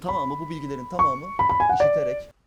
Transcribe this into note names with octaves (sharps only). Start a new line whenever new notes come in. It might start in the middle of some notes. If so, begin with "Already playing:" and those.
B5
C#6
B5
B5
G#5
F#5
D5